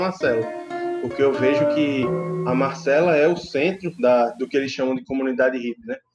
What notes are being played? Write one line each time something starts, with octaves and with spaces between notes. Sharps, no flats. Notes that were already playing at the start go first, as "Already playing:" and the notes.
D#4
F4
F4
C#5
D4
B2
E3 F#4